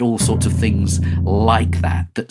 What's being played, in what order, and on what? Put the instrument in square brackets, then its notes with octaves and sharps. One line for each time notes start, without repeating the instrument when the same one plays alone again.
[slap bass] F2 B2 D3 G3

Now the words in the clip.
all sorts of things like that that